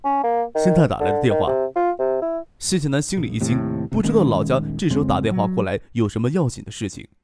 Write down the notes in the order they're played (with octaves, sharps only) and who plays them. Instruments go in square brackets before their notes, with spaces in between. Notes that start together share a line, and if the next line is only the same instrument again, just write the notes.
[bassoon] C#4
A#3
D#3
D3
D#3
C3
F4
C3
E4
[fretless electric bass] A#1
D#2 A2 C3
G2 C3
D#1 D#3 G#3 C#4
F2 C#3 G#3 C4
F#3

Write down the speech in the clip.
现在打来的电话，谢谢南心里一惊，不知道老家这时候打电话过来有什么要紧的事情。